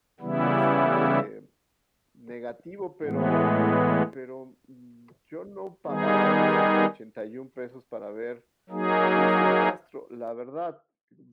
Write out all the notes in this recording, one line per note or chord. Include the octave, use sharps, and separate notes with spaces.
C#3 E3 G3 B3 E4
A2 E3 G#3 B3
D#3 G3 B3 D#4 G#4
F#3 A#3 D#4 G#4